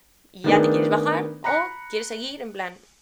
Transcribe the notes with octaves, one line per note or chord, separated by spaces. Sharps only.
D#3 A3 B3 D4 D#4 G#4
A#5 B5 F#6 C#7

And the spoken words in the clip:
y ya te quieres bajar o quieres seguir, en plan,